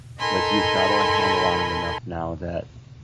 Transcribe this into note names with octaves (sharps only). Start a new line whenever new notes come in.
D#4 A4 A#4 G#5 B5 C6